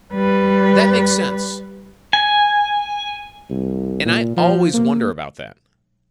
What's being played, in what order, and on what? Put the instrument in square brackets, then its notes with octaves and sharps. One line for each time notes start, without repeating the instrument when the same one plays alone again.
[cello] G3 B4
[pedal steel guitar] G#5
[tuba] C2
A#2
F3
A#3